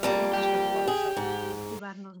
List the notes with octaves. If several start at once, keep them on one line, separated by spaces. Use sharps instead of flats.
F2 G3 A#3
G4
G#4
G#2